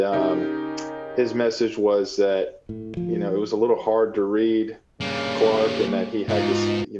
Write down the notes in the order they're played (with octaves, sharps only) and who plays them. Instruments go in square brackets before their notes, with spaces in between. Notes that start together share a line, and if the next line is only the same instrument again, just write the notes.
[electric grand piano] C#3 D#4 G4 A#4
[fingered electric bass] A2
F3
[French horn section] G2 C#3 [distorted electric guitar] G3 A#3
[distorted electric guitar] G#2 [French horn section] B2 D#4 F4